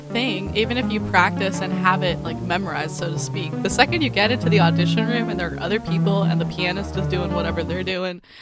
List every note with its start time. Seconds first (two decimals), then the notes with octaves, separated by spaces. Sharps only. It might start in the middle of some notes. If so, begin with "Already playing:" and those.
Already playing: D3 C4
0.10 G3
0.28 D#4
0.46 E2
0.64 C3
0.83 G#3
1.00 G#2
1.17 F3
1.37 C#4
1.54 D3
1.72 F#3
1.90 D3
2.08 C2
2.26 A#2
2.44 C2
2.63 D3
2.81 F#3
2.99 D3
3.16 C3
3.34 D#3
3.53 B3
3.71 C2
3.88 A#2
4.07 C2
4.25 G#2
4.43 E3
4.60 C#4
4.78 E3
4.97 A3
5.15 F4
5.33 C#2
5.51 C#3
5.69 A#3
5.87 E3
6.05 G3
6.23 E3
6.41 D#2
6.59 D#3
6.78 D#2
6.95 D3
7.14 G3
7.31 D4
7.49 F2
7.68 C#3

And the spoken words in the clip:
thing. Even if you practice and have it like memorized, so to speak, the second you get into the audition room and there are other people and the pianist is doing whatever they're doing,